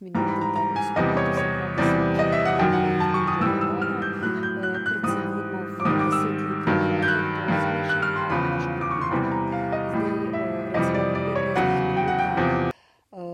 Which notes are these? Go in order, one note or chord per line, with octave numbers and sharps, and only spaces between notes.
G#2 E3 G3 A#5
B5
A#5
A#5
G#5
E2 C3 E3 G3 D#5
C#5
C#5
E2 C3 E3 G3 D5
D#5
E5
F#5
F#2 D#3 F#3 G5
F#5
A5
C#6
D#6
G#2 E3 G3 E6
E6
F6
G6
A2 F#3 F#6
G6
F#6
G6
F#6
G#2 E3 G3 D#6
D6
G#2 D#3 G3 D#6
D6
E6
G2 D#3 F#3
G6
F#6
G2 D#3 G3
F#6
F6
C6
E2 C#3 F3 B5
D6
C#6
C6
E2 C3 E3 G3 B5
A#5
F5
D#5
A2 E3 G3
E5
F2 C3 E3 G3 D#5
D5
D5
C#5
E2 C#3 F#3 F#5
G5
F#5
G5
E2 C3 F3